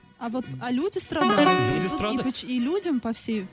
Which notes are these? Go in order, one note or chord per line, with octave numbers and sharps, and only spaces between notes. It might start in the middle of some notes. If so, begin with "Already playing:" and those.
F#4
G#4
D4
F#4